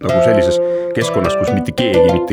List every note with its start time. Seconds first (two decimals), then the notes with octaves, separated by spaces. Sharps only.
0.02 D5
0.09 F3 E5
1.01 E3 D5
1.14 E5
1.24 G3 D5
1.47 B3
1.78 C4
1.93 D4 B4
2.09 F4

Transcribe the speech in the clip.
nagu sellises keskkonnas, kus mitte keegi mitte